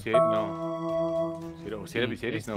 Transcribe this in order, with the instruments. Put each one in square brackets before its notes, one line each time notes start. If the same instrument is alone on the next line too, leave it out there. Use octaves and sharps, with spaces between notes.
[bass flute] E3 [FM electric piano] E5 C#6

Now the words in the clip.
Viser- no. Si era, si era Viserys, no.